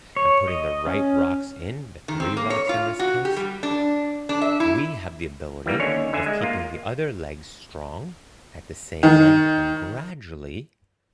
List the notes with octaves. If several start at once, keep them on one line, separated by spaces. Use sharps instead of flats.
C#5
D#5
C#4
D#3
C4
A#3
C#5
F4
F#4
G4
G3
D4
D4
E5
E4
E3 G3 A#3
D#2 D3 C#4 C#5
D3 E5 G#5
G#3
A#3 F4
D#3